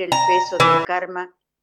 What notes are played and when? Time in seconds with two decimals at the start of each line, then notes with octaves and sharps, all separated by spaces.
0.12 A#5
0.60 E3